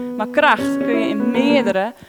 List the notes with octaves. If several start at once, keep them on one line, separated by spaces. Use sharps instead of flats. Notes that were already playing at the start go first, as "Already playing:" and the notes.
Already playing: B3
C#4
C#4
E4
C#4
B3
A#3
A#3